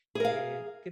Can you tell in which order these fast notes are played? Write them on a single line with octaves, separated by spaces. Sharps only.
G#4 A#4 F5